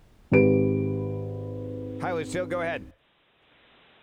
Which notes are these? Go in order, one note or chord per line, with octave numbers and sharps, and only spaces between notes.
G#1 G4 B4 D7